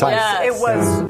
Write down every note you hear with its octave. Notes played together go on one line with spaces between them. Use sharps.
E3 F3 G3 E4 G#4